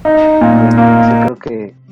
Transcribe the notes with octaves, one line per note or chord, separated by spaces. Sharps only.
D#4
A#2
A#3